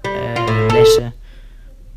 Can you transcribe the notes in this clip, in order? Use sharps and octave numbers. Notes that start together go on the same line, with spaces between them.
G3
F4
A2
A4